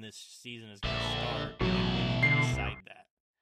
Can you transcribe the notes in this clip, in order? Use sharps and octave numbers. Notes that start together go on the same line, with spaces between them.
A#1 D3 E5
A1 B2 F#3 E4
D3 C7
C2